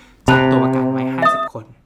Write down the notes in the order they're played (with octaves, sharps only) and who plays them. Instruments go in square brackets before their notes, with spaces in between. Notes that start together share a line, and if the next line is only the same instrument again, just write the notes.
[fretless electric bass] C3 [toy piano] C5 A5 B5
[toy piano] E5 D#6